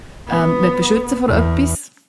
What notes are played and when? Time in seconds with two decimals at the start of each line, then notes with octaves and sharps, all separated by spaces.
0.28 B3
1.28 E2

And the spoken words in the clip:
ähm, beschützen vor etwas.